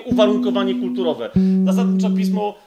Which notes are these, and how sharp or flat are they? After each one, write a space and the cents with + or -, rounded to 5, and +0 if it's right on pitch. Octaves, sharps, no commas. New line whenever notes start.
B3 +5
F#3 +35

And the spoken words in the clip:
uwarunkowanie kulturowe. Zasadniczo pismo